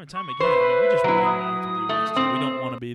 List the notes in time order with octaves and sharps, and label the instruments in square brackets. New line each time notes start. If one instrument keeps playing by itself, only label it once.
[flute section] C#6
[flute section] B4 E5 [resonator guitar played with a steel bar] C5
[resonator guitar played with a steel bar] F#3 E4
[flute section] D#6
[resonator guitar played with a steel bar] A3
C4